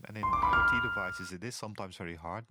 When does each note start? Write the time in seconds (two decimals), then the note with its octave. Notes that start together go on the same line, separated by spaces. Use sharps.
0.23 C6
0.33 D6
0.43 B5
0.53 F6